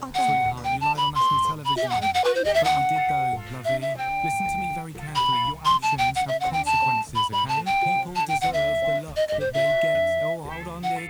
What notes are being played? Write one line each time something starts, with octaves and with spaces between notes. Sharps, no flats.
F#5
G5
A5
B5
C6
B5
E5
F#5
G5
F#5
B4
C5
D#5
E5
F#5
E5
E5
G5
B5
C6
A5
G5
F#5
E5
F#5
G5
A5
B5
B5
A5
G5
A5
G5
F#5
E5
D#5
D#5
C5
E5
F#5